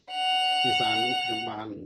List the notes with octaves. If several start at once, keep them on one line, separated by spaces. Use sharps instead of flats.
F#5 F7